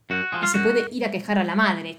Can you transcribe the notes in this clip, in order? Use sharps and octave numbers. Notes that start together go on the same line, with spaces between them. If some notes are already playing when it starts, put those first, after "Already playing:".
F#2 F#4
F3 G#3
F4
F#2 F#4